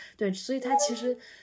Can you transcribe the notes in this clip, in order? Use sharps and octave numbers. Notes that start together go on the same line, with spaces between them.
B4
G#5
D5
A4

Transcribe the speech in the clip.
对，所以他其实